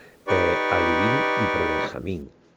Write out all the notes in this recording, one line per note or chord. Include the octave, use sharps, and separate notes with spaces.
D#4 G4 B4 D5 C#6